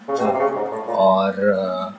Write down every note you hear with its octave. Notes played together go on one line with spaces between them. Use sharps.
C#3
B2
C3
C3
C#3
G#2
A2
A#2